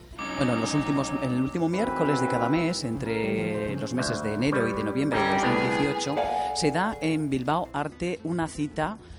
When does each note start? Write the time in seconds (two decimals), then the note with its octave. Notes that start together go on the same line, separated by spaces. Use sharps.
0.19 B2 F#3 G#3 C#4 D#4 D6
1.73 B1 E3 F#3 A#3 C4 B4
2.95 C#3
3.06 A#4
3.23 G3
3.38 F3
3.54 C5
3.68 C#3
3.98 D2
4.52 G3 B4 C#5
5.11 D3 G3 C#4 D#4
5.42 C2 A2 B3 G#4
6.17 A4 D5 F5 F#5 G#5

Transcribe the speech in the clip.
Bueno, los últimos, el último miércoles de cada mes, entre los meses de enero y de noviembre de 2018, se da en Bilbao Arte una cita